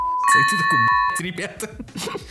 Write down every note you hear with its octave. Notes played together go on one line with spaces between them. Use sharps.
C#6 A6 A#6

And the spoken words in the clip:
И ты такой, блядь, ребята,